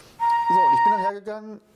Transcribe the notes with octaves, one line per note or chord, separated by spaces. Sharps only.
A#5